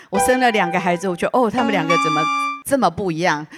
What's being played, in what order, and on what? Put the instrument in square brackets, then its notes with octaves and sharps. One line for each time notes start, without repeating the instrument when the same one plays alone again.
[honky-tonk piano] B4 G5
C#4
[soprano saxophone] D6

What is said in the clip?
我生了两个孩子，我觉得哦，他们两个怎么这么不一样？